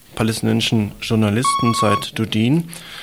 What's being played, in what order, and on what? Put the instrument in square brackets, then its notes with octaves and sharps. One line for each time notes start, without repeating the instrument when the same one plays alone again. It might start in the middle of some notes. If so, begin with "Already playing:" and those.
[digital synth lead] C#6